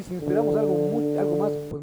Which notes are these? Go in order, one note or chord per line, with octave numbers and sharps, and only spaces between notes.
D3
D3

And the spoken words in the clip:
y si inspiramos algo, mu- algo más, pues